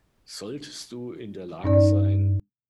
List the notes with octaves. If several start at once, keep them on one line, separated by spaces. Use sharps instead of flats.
G2 C#4 D#4 D5